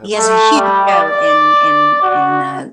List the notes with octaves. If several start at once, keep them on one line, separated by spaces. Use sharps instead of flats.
A3
G3
D5
F#4